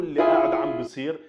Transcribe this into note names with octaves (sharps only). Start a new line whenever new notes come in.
E4 F4 G#4 G#5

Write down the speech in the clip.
اللي قاعد عم بصير؟